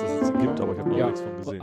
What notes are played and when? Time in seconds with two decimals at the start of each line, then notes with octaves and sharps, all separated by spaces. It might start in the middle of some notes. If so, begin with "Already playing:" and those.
Already playing: A3
0.08 D4
0.21 C4
0.35 C4
0.38 C3
0.46 D3 A#3
0.53 D#3
0.59 F3 A3
0.77 D3
0.86 F3
0.94 D#3
1.03 G3
1.11 F3